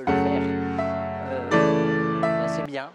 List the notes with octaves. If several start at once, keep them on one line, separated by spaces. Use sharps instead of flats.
F#2 C#3 F#3 A3 F#5
E5
C#3 E3 A3 D5
E5